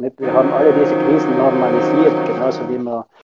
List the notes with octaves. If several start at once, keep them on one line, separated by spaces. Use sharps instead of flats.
C3 D#3 F3 F#3 C#4 D#4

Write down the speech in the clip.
Nicht? Wir haben alle diese Krisen normalisiert, genauso wie wir